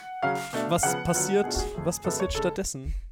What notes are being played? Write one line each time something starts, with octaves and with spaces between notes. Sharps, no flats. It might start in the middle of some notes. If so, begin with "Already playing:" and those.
Already playing: F#5
C#3 F#3 C#4 F5
B2 A3 D4
C#3 F3 B3 F#5
D3 F#3 B3 F4
B2 A3 D4 F4 G#4
F#4
G#4
F2 F3 A3
F#2 C#3 G#3 B3 A4
C#5
C#3 G#3 A4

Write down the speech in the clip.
was passiert, was passiert stattdessen?